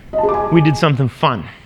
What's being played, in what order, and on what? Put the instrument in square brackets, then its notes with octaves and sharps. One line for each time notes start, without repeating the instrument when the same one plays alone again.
[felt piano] D#5
A5
G#4
D6
G#5